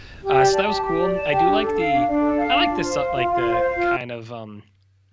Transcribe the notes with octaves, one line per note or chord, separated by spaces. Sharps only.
G4
D5
A5
G4
G4
D5
A5
G4
D4
A4
F5
D4
D4
A4
F5
D4
F4
C5
F5
F4
F4
C5
F5
F4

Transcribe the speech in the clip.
Uh, so that was cool. I do like the, I like this, uh, like the kind of, um,